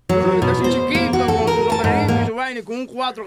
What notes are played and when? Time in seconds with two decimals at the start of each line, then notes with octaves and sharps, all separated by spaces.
0.09 F#3
0.42 B2
0.64 C5
0.95 A#3
1.13 F#4
1.28 A4
1.47 A#4
1.72 A5
1.84 G#2
2.08 A#3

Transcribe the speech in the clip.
Tú lo viste así chiquito, con su sombrerito y su vaina y con un cuatro